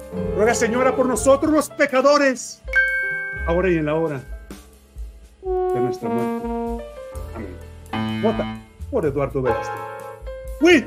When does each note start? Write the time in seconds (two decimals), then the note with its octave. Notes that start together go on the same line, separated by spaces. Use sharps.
0.12 F#2 E3 A3 G#4 A4
2.73 G6 C#7
5.45 F#4
6.03 A#3
6.41 A#3
7.93 A2
9.45 A4 A#4 C5 C#5 G#5